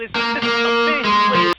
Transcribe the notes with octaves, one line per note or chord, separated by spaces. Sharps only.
A#3
A#3
G#3
F3